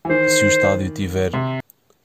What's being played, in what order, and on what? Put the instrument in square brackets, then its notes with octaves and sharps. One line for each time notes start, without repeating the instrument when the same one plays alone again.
[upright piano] E3
[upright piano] D#3 [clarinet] C5
[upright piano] C3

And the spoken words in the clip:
se o estádio tiver